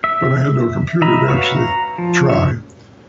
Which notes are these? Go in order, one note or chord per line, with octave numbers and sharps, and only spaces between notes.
E5
D#5 E5 A#5 B5
F#4 B4 C#5 E5 F5
A#5
F3
C#5 E5